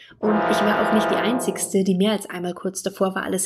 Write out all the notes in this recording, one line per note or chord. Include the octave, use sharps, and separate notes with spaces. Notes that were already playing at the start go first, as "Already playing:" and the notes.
A2 E3 F3 G3 G#3 A#3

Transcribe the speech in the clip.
Und ich war auch nicht die Einzigste, die mehr als einmal kurz davor war, alles